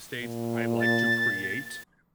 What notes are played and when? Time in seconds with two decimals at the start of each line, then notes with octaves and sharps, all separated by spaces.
0.20 A#2
0.81 A6